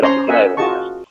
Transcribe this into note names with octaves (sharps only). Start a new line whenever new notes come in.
C#4 C5 C#5 A#5 C6
A#4 D#5 E5 F#5 G#5
F4 F#4 G#4 D#5 A5 C#6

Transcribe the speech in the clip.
la oficina de ventas.